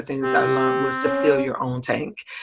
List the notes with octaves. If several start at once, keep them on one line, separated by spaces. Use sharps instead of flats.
C4 G4
C#4